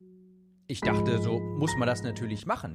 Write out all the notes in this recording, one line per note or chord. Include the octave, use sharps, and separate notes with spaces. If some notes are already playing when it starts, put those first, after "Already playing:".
Already playing: F#3
G#2 F3 G#3 B5 B6
A#5 A#6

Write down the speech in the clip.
ich dachte, so muss man das natürlich machen.